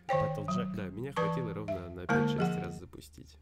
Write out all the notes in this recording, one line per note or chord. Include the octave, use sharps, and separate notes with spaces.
D#3 C5 C#5 G5
F#3
E3 B4 A5 C#6
E5
D3 G#3 A#3 E4 A#4 A5
F3 G#4 F#5